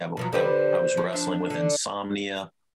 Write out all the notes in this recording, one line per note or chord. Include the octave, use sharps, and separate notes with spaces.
B2 F3 F#3
D3 G4 B4 C5
F3
D4
D3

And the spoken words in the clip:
I, I, I was wrestling with insomnia.